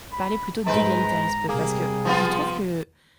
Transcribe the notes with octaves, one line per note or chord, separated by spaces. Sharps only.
B5
G#2 G#3 B4 C5 A#5
C3 G3 A#3 G#4
F3 B3 F4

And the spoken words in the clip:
parler plutôt d'égalitarisme? Parce que je trouve que le,